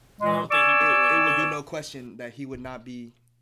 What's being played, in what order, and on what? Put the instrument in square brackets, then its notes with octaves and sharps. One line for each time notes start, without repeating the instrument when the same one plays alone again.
[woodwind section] A#2 E3 G#3
D5 G#5 C#6 D6 E6